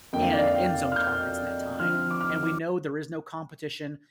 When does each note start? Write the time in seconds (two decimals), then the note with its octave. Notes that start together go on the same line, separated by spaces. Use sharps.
0.13 F2 D3 A#3 G5
0.23 F5
0.33 D5
0.42 F5
0.54 G5
0.92 F6
0.96 G6
1.79 D3 F3 C4 F4 F6
2.11 D6
2.21 F6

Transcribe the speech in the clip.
in end zone targets in that time. And we know there is no competition.